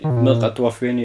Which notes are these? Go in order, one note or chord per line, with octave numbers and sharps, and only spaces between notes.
D#3
B2
A#2